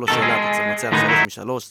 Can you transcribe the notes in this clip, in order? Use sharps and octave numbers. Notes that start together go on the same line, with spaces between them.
B2 D#3 A4
G#3 G#4
A2 D#3 G#3 B3 D#4
F#3 D#4 E4